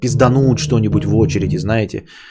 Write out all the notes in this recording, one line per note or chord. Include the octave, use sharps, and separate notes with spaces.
D3
D#2
D#3
D3 D#3
D3
F2 D#3
D3
F2
D#3
D3 D#3 G3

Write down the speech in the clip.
пизданут что-нибудь в очереди, знаете,